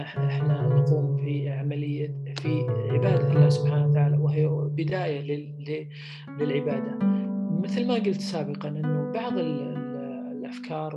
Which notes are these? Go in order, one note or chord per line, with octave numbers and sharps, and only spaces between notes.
C#3
D3
C#3
B2
C#3
B2
A2
B2
D3
C#3
E3
D3
C#4
B3
A3
G3
B3
B3
B3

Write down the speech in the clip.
إحنا نقوم في عمليه في عبادة الله سبحانه وتعالى وهي بداية للعبادة. مثل ما قلت سابقا إنه بعض الأفكار